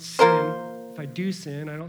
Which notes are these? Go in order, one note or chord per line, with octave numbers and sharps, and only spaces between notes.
A#3 F4 A#4 C5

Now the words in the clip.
sin. I do sin, I don't